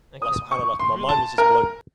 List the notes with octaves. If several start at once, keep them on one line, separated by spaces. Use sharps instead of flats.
D#6
C#6
C6
A5
A#4